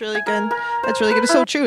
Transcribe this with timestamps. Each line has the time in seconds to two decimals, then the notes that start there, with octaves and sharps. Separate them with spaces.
0.15 G#5
0.27 A#4
0.51 A#4
0.83 C5
1.11 B4
1.29 E4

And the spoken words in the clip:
really good. That's really good. It's so true.